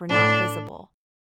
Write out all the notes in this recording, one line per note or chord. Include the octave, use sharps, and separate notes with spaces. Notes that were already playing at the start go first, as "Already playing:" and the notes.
A2 D4